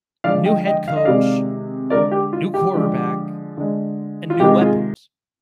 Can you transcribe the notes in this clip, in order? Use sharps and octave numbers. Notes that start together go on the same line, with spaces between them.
D3 F3 G#3 D5 F5
D#5 G5
D#5 G5
F5
D#5
C3 D#3 G#3 D5 F5
D3 G#3 A#4 D5
G4
F4
G4
D3 F3 G#3
D3 G#3
F4
C3 D#3 G#3 G4
F4 G#4